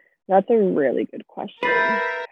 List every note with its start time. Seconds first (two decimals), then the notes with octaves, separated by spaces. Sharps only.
1.63 A#4 B4 E5 G6 A6 C7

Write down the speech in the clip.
that's a really good question.